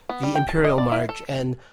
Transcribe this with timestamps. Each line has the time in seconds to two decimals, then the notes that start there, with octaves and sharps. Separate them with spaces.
0.09 B3
0.23 G3
0.35 G5
0.49 A5
0.64 D#5
0.78 D5
0.92 E4
1.09 A4